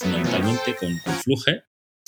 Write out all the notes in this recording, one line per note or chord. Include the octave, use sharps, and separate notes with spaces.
F#3 A3 B3
B2 D#3 F3 A3 B3 C#4
A4 C5 G5
A#6
F3 C#4 F#5 A#5 G#6 D7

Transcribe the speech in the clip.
fundamentalmente con, con Fluge.